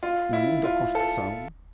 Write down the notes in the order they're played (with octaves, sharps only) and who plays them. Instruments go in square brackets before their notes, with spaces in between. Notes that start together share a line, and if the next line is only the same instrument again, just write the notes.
[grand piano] F4
E4
F4
A4